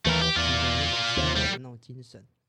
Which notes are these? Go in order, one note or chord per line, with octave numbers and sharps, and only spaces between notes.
D#2 E3 A3 A#4
G4
E2 F4 D5
D#2 C3
G3